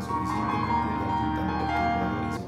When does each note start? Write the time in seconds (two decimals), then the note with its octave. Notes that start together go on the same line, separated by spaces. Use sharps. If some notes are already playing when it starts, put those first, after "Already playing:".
Already playing: D#2
0.09 A#5 C#6
0.16 D#3
0.29 G#5 C6
0.39 D#2 C#6
0.48 G#5 C6
0.63 C6
0.68 A#3 G5 A#5
0.95 D#2
1.09 G5 A#5
1.22 D#3
1.48 D#2 G#5
1.59 G5
1.69 F5 G#5
1.75 A#3
2.01 D#2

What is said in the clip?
suficientemente de alguien tan perturbado, es